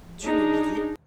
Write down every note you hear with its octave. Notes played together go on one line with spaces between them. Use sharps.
D4 D#4 G#4